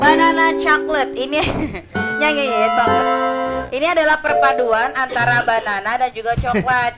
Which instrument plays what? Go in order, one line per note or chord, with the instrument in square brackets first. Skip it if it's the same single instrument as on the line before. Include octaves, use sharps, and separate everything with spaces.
[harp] C#4 E4 G4
[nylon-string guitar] A3 [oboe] F#5
[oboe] E5 [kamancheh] F5 B5
[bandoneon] C4 C5 [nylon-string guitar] A4
[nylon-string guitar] A4 D5 D#5 F5
C3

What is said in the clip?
Banana coklat. Ini nyanyi banget. Ya. Ini adalah perpaduan antara banana dan juga coklat.